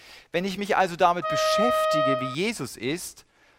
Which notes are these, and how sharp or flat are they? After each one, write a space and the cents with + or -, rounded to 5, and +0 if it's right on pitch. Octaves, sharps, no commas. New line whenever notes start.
D#5 +15